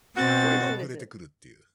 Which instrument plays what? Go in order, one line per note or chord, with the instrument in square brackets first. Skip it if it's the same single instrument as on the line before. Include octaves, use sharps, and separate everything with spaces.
[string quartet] B2 A6 [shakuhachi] C4 [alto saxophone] F#4